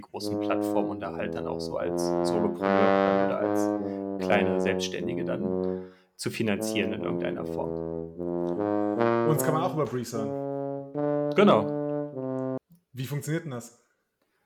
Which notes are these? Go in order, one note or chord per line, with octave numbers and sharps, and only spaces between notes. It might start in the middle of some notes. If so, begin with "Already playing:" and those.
G#2
E2
F2
G2
G#2
G2
F#2
F2
F#2
A2
F2
E2
F2
G#2
A#2
C3
C#3
D3
D3
C3